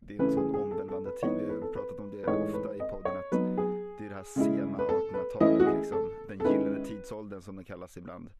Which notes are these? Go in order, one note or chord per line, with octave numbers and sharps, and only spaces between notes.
C#3 E3 A3 C#4 B4
G#4
G#4
A4
A4
B4
E3 B3 D#4 C#5
B4
A4
B4
B4
A2 E3 G#3 D#4 C#5
B4
D#5
C#5
F#3 B3 D#4 B4
G#4
C#3 G#3 C#4 E4
B4
A4
B4
E3 A3 C#4 E4 D#5
F#4
G#4
A4
A4
D#3 G#3 C#4 E4 B4